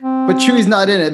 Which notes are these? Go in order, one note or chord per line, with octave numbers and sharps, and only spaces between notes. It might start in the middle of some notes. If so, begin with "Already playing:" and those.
C4